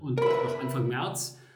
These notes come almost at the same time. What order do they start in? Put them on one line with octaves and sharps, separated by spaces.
A#4 B5 E5 B4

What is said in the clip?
Und auch noch Anfang März